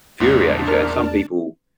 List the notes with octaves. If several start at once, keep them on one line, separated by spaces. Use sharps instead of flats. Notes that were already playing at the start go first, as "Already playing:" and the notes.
A#1 E2 G#2 D4 D5 A5
A#4 F6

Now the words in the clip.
Fury AJ. And some people